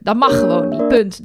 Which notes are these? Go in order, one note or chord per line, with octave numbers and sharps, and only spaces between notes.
A#4
A#3 D4 G4 C#5
E5
A#3 D4 A#4 D5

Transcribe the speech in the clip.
Dat mag gewoon niet. Punt.